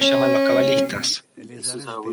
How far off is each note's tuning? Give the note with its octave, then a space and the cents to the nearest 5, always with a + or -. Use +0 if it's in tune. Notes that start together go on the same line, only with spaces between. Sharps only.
C#4 -20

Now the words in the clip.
llaman los cabalistas.